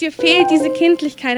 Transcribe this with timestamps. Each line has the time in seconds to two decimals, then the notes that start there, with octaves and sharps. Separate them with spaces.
0.19 B4
0.29 F4
0.39 G5
0.50 D#4
0.60 C5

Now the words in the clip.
dir fehlt diese Kindlichkeit